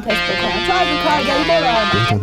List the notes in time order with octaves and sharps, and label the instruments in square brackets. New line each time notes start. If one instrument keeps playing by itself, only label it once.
[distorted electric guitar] F3
G3
F3
E3
F3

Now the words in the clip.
تست بکنم تو اگه کار داری برو آرمان بهجت